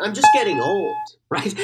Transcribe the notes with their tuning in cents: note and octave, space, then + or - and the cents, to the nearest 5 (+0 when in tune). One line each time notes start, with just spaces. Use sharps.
G#5 +40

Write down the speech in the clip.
I'm just getting old, right?